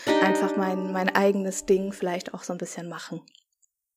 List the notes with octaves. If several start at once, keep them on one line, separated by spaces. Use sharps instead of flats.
D4 D#4 G4 D#5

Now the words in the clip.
einfach mein, mein eigenes Ding vielleicht auch so ein bisschen machen.